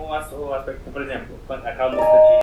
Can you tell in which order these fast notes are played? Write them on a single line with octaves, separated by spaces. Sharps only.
D5 D#5 A#5 G#5